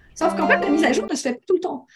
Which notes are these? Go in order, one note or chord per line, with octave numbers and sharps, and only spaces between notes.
G3 E4
F4
A3 G4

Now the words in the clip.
Sauf qu'en fait, la mise à jour ne se fait tout le temps.